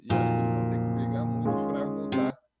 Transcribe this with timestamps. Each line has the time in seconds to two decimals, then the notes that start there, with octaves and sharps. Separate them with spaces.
0.10 F2 A#2 D#3 F#3
1.45 D#3 G#3 C#4 F4 G#4
2.12 C3